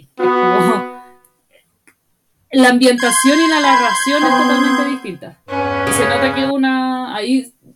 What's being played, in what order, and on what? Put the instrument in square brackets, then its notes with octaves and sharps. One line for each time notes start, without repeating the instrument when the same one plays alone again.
[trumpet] B3 [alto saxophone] F#4
[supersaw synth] C6 G6 G#6
[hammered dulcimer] B5
B3 C4
[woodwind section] E2 G2 B4 [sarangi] C#4
[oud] C#3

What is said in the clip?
es como la ambientación y la narración es totalmente distinta. Y se nota que una, ahí,